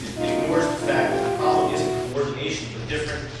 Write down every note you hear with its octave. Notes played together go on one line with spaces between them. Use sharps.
A#2 F#3 A3 C#4 D#4 F4
D4 E4
E3 A3 C#4 D#4 F4
F4 G4
D3 G3 C4 E4 F#4
E4 F#4